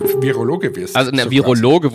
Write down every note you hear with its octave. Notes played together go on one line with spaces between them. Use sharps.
G4 G#4